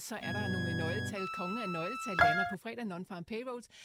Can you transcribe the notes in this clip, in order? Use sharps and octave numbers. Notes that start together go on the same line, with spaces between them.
G2 B2 G#6
E6
F5 G#6